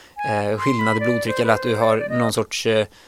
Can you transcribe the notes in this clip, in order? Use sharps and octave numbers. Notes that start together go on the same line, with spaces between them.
G#5
C6
B5
D5
C5
B4
C5
D5
D5
D#5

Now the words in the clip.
eh, skillnad i blodtryck eller att du har någon sorts eh,